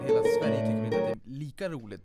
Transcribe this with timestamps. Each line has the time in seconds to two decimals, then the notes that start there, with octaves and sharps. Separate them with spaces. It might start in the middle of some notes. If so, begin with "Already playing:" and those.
Already playing: D#2 D#3 F#3 D4
0.09 A4
0.25 A#4
0.41 A2 A3 D4 D5
0.92 D#3 F#3 C4 A#4